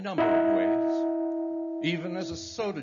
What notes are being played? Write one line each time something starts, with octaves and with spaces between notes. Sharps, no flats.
E4 D#5 E5 F#5 A#5